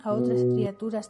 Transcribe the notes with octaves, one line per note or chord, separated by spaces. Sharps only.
B2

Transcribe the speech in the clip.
a otras criaturas